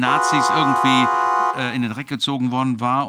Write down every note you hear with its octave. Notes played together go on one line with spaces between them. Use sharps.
F4 F#4 G#4 B4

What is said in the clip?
Nazis irgendwie äh, in den Dreck gezogen worden war.